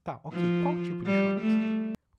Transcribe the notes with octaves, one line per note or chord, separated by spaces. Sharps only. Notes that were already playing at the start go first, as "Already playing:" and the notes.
F3
G3
A3